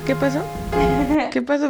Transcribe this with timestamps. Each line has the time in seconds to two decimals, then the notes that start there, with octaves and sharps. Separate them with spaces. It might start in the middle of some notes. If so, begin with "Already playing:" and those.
Already playing: D#3 F4 G#4
0.55 F3
0.67 F3
0.72 F4 G#4
0.79 D3
0.91 D3
0.99 D#3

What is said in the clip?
¿Qué pasó? ¿Qué pasó?